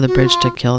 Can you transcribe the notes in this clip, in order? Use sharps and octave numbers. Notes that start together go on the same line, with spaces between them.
F#4
F4